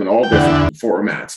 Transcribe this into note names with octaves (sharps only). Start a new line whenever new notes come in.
G5
E2 D3 F#5
E5